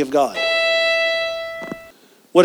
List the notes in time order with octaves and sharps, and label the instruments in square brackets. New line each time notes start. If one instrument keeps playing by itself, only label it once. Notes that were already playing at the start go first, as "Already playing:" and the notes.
[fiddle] E5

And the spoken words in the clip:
of God. What